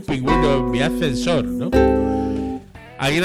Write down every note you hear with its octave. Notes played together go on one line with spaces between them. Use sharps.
F#1 B3 F#4 B4 C5
C#2 G#2 C4 G4 A4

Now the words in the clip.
pingüino en mi ascensor, ¿no? ¿Alguien